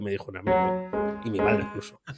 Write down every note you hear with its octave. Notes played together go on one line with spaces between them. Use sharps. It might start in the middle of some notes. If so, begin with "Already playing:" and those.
F#3
G#3
G#3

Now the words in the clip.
me dijo un amigo, ¿eh? Y mi madre incluso.